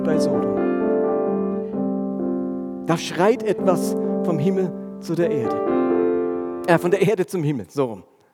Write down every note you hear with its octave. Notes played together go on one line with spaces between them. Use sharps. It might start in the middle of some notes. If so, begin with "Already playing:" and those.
Already playing: G3 C4
A3 D4
D4 G4
C4 F4
A3 D4
D4 G4
G3
A3
G3 C4
C4 F4
A3
G3 C4
A3
G3
A3
D4 G4
C4 F4
F4 A4